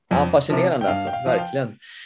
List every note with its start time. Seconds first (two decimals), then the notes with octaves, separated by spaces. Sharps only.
0.11 F2
0.50 C3 F3
0.81 G5
0.88 G2 F5
1.07 G5
1.13 F5
1.26 F3 F5
1.38 G5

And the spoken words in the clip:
Ja, fascinerande alltså, verkligen.